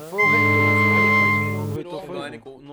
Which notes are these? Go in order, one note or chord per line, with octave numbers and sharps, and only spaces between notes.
G#2 D3 C6